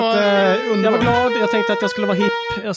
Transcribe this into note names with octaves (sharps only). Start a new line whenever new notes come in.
G#4
A#4
A4
A#4
B4
A#4
B4
A#4